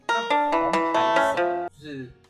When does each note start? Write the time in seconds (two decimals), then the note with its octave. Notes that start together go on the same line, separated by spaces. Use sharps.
0.09 A#4
0.30 D4
0.52 E3
0.73 E3
0.94 A3
1.16 C#4
1.37 F3